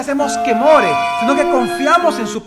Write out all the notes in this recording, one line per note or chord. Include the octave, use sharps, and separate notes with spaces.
A3 F5
B4 D6
F4
G#5
G#3